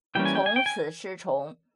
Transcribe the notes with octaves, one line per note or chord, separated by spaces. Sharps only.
E3 G3 A#3 C#4 G5
G#5
G5
G#5
G5
G#5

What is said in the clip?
从此失宠，